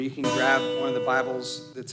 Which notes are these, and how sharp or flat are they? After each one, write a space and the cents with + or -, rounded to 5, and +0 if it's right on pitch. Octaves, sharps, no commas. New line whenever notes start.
B3 +0 D4 +45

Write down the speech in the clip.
you can grab one of the Bibles that's